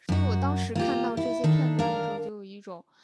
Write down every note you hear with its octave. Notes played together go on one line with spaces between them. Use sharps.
F#2 F#4
A#3 F4 G4
E4
D#3 D4 A4
D4 A#4 F5